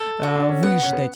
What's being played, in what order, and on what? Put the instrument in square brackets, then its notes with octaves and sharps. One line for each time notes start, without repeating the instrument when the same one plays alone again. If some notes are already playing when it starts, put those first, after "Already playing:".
Already playing: [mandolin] A4
F#4
[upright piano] D4
C#4
[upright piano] B3 [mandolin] F#5
[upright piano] C#4
B3